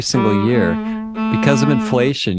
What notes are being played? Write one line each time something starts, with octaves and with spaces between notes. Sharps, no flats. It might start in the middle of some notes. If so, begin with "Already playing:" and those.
G3
A3
A3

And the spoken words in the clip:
single year, because of inflation,